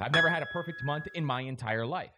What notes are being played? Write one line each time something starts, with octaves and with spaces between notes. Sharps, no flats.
G#6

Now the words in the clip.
I've never had a perfect month in my entire life.